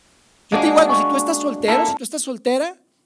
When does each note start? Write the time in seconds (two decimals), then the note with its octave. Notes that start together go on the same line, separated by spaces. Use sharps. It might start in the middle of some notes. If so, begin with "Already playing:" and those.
0.52 G#3 A#3 D4 F#4 G#4
0.87 D#5 G#5 C#6
1.68 A#3 E4 A4 A5